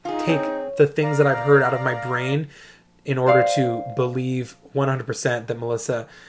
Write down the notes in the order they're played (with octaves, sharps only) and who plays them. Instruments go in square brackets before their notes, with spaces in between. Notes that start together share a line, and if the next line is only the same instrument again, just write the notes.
[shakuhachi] D#4 [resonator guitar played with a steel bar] F4 G#4
[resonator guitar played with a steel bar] C4 G#4 [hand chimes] C#5
[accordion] D5 F5 A#5
[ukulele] C5 D5 F5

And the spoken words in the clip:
take the things that I've heard out of my brain in order to believe 100% that Melissa